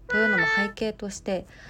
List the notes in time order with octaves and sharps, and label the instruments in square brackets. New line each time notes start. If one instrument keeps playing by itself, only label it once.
[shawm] B4
A4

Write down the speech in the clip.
というのも背景として